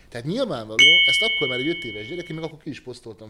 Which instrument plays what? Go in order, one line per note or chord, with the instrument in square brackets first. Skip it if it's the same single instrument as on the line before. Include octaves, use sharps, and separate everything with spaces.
[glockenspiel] C#7 F#7 G7